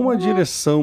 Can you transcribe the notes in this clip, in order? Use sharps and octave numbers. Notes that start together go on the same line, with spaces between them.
G3
B3
F#4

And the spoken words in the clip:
uma direção